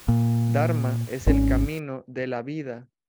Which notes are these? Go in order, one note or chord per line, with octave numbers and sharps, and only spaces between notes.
A#2
G#1 C#4